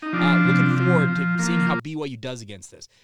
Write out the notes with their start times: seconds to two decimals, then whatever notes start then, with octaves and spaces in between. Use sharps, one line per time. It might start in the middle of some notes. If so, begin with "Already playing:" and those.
0.02 D#4
0.13 F3 D4
0.45 C3
0.76 F3
1.08 F3
1.39 F3 A#3